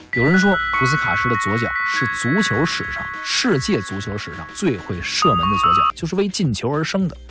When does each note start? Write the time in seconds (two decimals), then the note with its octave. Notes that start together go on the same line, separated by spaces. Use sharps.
0.13 B6
0.34 F#6
0.54 E6
0.73 C#6 C#7
0.94 B6
1.15 B6
1.35 A#6
1.76 B6
1.96 G#6
5.22 D#6
5.43 C#6
5.64 E6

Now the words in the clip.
有人说，普斯卡什的左脚是足球史上、世界足球史上最会射门的左脚，就是为进球而生的。